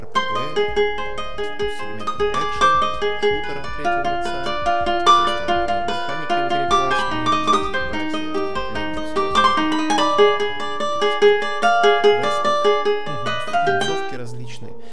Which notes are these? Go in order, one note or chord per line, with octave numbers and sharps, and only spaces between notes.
C5 C6
D#5
G#4
G#4
C5
D#5
G#4
G#4
C5
D#5
D#6
G#4
D6
G#4
C5 D6
D#5
G#4
G#4
B4
D5
F4
F4
B4
D5
F4
F4
B4 D6
D5
F4
F4
B4
D5
F4
F4
G4 D6
C5 G#5
B5
D#4
D6
D#5
D6
G4 D#6
C5
D#4
D#5
G4
C5
D#4
D#5
G4 D6
C5 D6
C6
D#4
B5
D#5
G#5
D5 B5
G#4
G#4
D5
D5
G#4
G#4
D5
D5 F5
G#4
G#4
D5
D5
G#4
G#4
D5
B4 D#5
D#5
F5
G4
G5
G4